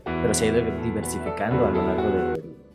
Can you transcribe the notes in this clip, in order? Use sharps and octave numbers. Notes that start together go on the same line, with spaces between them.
E2 E3 F#4
F#4
E4 A4
F#4 B4
E5
A4 D5
E2 D3 F#3 F#4 B4
E4 A4
F#4